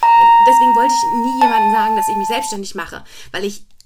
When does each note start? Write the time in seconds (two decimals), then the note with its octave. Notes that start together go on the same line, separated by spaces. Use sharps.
0.03 A#5
1.41 A5